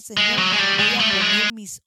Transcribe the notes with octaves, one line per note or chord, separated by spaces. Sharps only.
G#3
F#3
G#3
G3
G#3
A3
G3
G#3